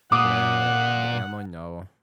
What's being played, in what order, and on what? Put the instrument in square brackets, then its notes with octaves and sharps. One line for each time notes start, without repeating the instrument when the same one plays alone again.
[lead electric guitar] A#2 [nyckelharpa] F#5 [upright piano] D6 D#6